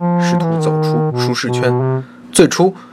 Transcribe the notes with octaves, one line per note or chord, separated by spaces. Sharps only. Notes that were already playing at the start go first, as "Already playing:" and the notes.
Already playing: F3
F3
E3
D#3
B2
B2
B2
C3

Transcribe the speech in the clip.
试图走出舒适圈。最初，